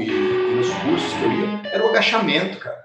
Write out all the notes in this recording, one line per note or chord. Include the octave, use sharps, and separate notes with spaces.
F#4 G4 A4
F3 G3 G4 B4 D5
B3 C#4 E4 G4 G#4
D3 F3 G#3 D#4 E4 A4
G#3
D5